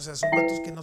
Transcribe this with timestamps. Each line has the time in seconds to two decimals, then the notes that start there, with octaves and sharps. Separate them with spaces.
0.23 E5
0.32 E4 B4 G5